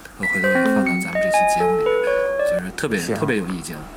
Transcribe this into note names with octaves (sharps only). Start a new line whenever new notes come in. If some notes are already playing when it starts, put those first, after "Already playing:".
B6
C5
C4
C#7
D#5
G#5
A4
B4
C#5
D5